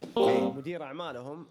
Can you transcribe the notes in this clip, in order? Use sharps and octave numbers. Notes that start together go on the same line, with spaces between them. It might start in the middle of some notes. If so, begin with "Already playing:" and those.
G3 A#3 C4